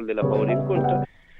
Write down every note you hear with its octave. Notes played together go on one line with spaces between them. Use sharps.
C#3 G3 B3 C#5
E5
C#3 G3 B3 G5
F#5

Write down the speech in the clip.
el de la favor y en contra,